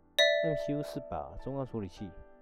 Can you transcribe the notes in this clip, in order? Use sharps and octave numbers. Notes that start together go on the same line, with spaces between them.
D5 E5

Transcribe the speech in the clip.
MCU 是把中央处理器、